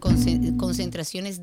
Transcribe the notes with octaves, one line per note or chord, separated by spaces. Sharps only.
A#1 B3